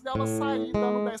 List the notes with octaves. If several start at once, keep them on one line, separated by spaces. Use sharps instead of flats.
A2
G#3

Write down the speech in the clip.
dela sair dando 10